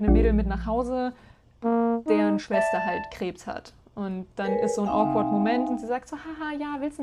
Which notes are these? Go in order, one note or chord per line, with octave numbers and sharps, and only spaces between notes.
A#1
A#3
D#4
D5 E5 A5
G#4 A#4 B4 C#5 G#5
C4 D#4 E5 F5 G5 G#5